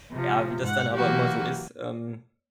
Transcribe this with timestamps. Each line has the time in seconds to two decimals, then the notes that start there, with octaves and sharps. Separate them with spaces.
0.12 C3 F3
0.63 G#2 F#5
0.94 E3 F#3 A#3 F#4 G4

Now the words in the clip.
ja, wie das dann aber immer so ist, ähm,